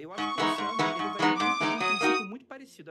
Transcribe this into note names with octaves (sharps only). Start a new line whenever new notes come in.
G#2 C#6
E3 G#3 B3 D#4
G#2
E3 G#3 B3 D#4
G#2
E3 G#3 B3 D#4
G#2 D6
E3 G#3 B3 D#4
F#3 D#6
A#3 D#4 F#4